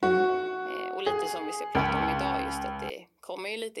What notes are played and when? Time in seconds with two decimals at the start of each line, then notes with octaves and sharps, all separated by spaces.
0.03 F#4
1.06 G#4
1.75 C#2